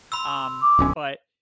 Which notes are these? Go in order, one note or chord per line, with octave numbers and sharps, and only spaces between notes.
B5 C6 E6
D6
D1 B1 C#4